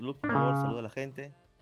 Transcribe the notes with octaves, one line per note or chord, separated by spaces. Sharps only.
D4
A#3
C#3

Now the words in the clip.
Lux, por favor, saluda a la gente.